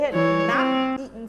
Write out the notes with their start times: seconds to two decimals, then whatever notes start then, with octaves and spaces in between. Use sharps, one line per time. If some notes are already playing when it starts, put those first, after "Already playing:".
0.13 E3 C#5
0.52 C4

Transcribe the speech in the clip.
had not eaten